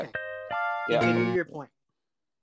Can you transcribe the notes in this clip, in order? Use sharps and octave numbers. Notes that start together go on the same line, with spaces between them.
C5 D#5 G6
D5 F5 A5 D6
A#2 A#4 C#7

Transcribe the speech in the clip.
Okay. Yeah. Continue um, your point.